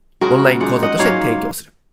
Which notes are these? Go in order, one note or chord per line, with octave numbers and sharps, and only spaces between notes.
C#3 G#3 C#4 F#4 A#4
A#2 G#3 D#4 F#5
D#5 F#5
G#2 F#3 A#3 C#5 F5